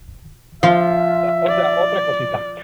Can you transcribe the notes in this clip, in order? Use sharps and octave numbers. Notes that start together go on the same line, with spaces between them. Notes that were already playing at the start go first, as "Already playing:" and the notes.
F3 F4 E5 F5
D5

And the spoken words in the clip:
O sea, otra cosita.